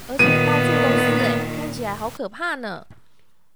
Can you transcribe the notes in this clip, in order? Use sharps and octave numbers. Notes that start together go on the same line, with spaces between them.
A#2 D#3 B3 D#7